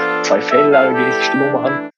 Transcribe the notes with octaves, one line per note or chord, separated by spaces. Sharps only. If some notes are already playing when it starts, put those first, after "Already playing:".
Already playing: F3 B3 D4 F4 A4
G3 B3 E4 A4 E5
F5
G4
E3 A3 D4
E4